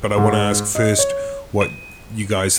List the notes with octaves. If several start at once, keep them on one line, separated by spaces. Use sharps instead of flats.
G#2
D#5
C#5
D#7